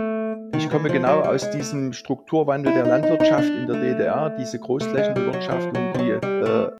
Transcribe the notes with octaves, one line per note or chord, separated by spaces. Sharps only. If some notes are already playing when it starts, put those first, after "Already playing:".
Already playing: A3
D#3
E3
F3
F#3
G3
G#3
A3
E4
D#4
D#4
D#4
D4
A3
A3
G#3
G3
F#3
F3
F#3
F3
F#3
G3
A3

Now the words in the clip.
Ich komme genau aus diesem Strukturwandel der Landwirtschaft in der DDR, diese Großflächenbewirtschaftung, die äh,